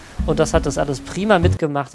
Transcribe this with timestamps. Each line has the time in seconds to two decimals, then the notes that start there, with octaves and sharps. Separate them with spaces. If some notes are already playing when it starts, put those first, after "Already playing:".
0.19 A3
0.54 C#4
1.43 F#2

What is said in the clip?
Und das hat das alles prima mitgemacht.